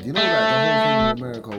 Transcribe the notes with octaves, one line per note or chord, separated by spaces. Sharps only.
A3